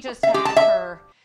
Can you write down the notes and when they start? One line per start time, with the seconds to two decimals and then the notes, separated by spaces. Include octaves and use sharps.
0.23 E5
0.34 G4
0.45 A5
0.56 E5